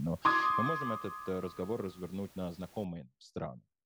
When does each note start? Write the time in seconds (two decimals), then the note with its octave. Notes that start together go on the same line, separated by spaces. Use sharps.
0.25 C6 D6 D#6 G#6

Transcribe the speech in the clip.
Но мы можем этот э, разговор развернуть на знакомые страны